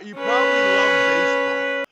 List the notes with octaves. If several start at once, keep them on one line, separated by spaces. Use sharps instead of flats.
C#4 B4